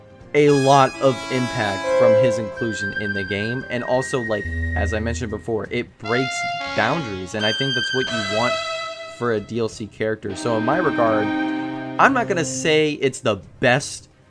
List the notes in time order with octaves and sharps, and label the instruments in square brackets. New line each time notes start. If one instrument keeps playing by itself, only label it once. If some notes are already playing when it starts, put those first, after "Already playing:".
[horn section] G4 G#5
C#4 E4
[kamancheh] C5
[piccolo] G6
A#6
[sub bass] E2
[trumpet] F5
C#4
[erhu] G6
E5
[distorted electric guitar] C3 E5 [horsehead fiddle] D#4 G5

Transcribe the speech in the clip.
a lot of impact from his inclusion in the game and also like as i mentioned before it breaks boundaries and i think that's what you want for a dlc character so in my regard i'm not going to say it's the best